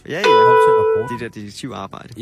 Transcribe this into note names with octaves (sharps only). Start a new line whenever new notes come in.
A4 B4